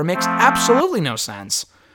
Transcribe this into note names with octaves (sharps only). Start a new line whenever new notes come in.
F3 A3 C4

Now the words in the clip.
It makes absolutely no sense.